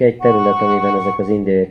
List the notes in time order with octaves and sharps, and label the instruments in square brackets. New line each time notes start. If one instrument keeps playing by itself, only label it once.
[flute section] F#5 C#6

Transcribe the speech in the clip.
egy terület, amiben ezek az indiaiak